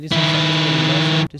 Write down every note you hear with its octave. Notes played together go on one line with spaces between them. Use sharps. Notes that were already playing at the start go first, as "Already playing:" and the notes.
D#3 E4